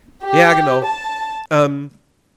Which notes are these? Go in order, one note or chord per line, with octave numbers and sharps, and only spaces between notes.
G4
A5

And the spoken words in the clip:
Ja, genau. Ähm,